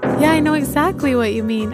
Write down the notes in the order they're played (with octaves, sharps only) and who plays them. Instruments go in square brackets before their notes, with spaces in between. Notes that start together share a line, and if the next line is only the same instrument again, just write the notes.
[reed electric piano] C3 F3 G#3 B3 C4 D4